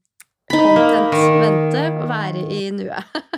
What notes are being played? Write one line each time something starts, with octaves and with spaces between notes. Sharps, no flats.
D#4 B5
A#3
D#3